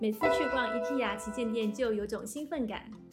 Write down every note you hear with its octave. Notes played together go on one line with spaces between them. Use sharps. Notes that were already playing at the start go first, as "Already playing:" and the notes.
B4 E5 B5